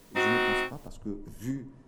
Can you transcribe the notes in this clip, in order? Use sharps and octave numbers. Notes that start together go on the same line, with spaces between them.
C4 D#4 F#4